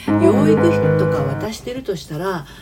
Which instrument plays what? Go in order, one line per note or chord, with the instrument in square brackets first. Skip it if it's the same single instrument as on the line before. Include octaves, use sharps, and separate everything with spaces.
[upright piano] G#2 [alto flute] D#4
[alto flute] E4
[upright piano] D#3 G#3 [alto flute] F#4
[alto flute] A4
[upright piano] G#2 [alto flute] B4
[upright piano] D#3